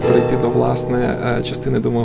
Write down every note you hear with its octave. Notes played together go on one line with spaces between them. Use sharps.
D#2 B2 A#3 A4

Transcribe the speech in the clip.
перейти до власне е, частини, де ми